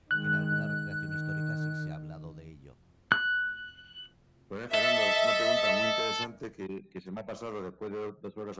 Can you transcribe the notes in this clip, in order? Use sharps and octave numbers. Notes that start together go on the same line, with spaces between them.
D#3 G#3 F#6
D#3
F#6
A4 D#5 E5